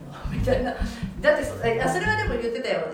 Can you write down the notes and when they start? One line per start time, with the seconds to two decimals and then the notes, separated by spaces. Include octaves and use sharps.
0.24 C#3
0.38 G#1
0.57 G#3
0.81 A#3
1.02 D#3
1.17 E4
1.43 G2
1.63 C3
1.81 E3
2.05 G#2
2.27 F4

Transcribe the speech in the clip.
みたいな。だってそそれはでも言ってたよ。